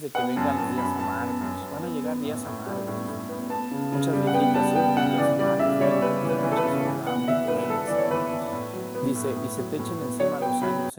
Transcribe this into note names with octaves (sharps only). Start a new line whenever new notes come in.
B3 F#5
F#2 A5
F#2 A5
F#2 B5
F#2 A5
B3
F#2
F#2
B3
B3
A2
A2
G3
A2
A2
B3
B3 A5
C#3
C#3
G3
F#5
B3 G5
G3 A5
B3 G5
C#3 F#5
E3 D5
G3 D5
C#3 E5
G3 C#5
C#3 B4
E3
B4
E3
A4
B4
C#3
E3
B3 F#5
E3 E5
G2 B4
B4
E3 A4
E3 D5
C#5
E3 B4
E3
A2
F#3
B3
A2
A2
F#3
A2
B3
F#3 C#5
B3 G5
F#3 B5